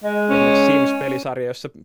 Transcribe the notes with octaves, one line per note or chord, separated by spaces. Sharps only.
G#3
C#4